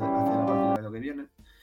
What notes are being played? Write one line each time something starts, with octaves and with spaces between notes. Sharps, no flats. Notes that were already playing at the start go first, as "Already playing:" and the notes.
Already playing: E3 G3 C#4 E4 G4
F3 F4
G3 G4